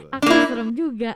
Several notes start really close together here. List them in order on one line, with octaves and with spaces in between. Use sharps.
D4 A#3 E4